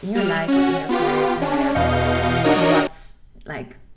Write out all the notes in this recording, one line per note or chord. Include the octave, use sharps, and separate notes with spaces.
G3 F6
C#4 F#4
B3 F4 G4
C#4 D4
E2 B2 D#5 F5 G6 C#7
D4 D#4 F#4 A#4 C#5 D#5